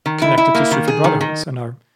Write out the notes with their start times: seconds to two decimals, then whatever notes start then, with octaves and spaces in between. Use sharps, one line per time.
0.06 D#3
0.22 E4
0.38 E4
0.55 A#3
0.71 D#3
0.88 G#4
1.04 D#3
1.21 D#3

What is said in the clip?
connected to Sufi brotherhoods and are